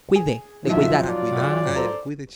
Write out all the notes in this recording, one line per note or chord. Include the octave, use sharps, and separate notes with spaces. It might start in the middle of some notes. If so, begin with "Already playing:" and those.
G#4
B1 F2 F#3 D#4 F4 E5
D5
G#4
A4 C5 A#5